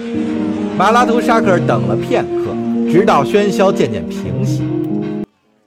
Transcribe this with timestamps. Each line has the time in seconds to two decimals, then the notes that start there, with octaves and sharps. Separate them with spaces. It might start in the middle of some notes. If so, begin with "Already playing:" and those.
Already playing: A#3
0.14 G#2
0.36 G3
0.57 G#3
0.79 G#4
1.00 D#4
1.22 A#3
1.43 C3
1.65 F3
1.87 F4
2.08 F4
2.30 F4
2.52 A#2
2.74 A#3
2.95 G3
3.18 F4
3.38 A#3
3.61 G3
3.82 G3
4.03 G3
4.25 C3
4.47 D#3
4.69 F4
4.90 G#3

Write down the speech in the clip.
马拉图沙克尔等了片刻，直到喧嚣渐渐平息。